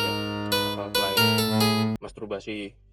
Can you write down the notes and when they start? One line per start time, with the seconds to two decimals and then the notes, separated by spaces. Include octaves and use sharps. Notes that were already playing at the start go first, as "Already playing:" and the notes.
Already playing: G#2 A#4
0.52 B4
0.95 B4
1.17 A2 A#4
1.38 A4
1.50 A2
1.61 G#4